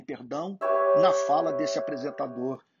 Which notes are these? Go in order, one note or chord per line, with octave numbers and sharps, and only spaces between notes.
G4 B4 C#5 E5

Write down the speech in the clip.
perdão, na fala desse apresentador